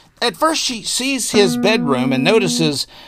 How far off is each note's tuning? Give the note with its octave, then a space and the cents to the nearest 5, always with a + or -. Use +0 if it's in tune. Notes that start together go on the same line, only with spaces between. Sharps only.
B3 -30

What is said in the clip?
at first, she sees his bedroom and notices